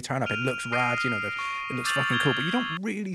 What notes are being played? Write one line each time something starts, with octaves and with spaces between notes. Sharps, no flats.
F6 D7 D#7 F7
D#6 F6 A#6 C7 D7 D#7
F6
C#6
D6 E6 G6 A6 F7 F#7
E6 G6 G#6 F7 G7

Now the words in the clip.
turn up, it looks rad, you know, they've- it looks fucking cool, but you don't really